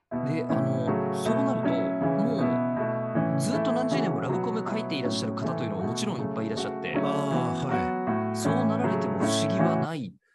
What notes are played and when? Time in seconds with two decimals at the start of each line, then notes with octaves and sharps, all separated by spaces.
0.11 B2 B3 E4
0.49 A2 E3 C#4 E4
0.87 C#3 F#3 A3 C#4 F#4
1.25 B2 A3 E4
1.63 F#3 C#4 E4
2.00 C#3 E3 C#4 E4
2.39 B2 B3 E4
2.76 B2 A3 E4
3.14 A2 E3 C#4 E4
3.52 E3 A3 E4
3.91 C#3 E3 C#4 F#4
4.28 B2 F#3 B3 F#4
4.66 B2 F#3 B3 E4
5.04 A2 F#3 C#4
5.42 A2 E3 A3 E4
5.79 B2 A3 F#4
6.18 C#3 F#3 A3
6.55 C#3 A3 F#4
6.93 C#3 F#3 A3 C#4 E4
7.31 E3 B3 F#4
7.69 F#3 B3 F#4
8.07 A2 A3 F#4
8.45 A2 E3 C#4
8.83 C#3 F#3 A3
9.20 A2 A3 C#4 E4
9.58 A2 E3 C#4 F#4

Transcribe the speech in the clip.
で、あの、そうなると、もう、ずっと何十年もラブコメ書いていらっしゃる方というのももちろんいっぱいいらっしゃって、ああ、はい。そうなられても不思議はない。